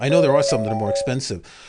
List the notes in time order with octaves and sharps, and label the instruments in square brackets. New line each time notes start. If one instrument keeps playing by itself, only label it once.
[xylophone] C#5
C#5
E5
G5
C#5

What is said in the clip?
I know there are some that are more expensive.